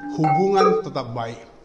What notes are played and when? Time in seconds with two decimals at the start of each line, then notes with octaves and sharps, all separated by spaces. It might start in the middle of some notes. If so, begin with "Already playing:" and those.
Already playing: D4
0.24 G5
0.60 A4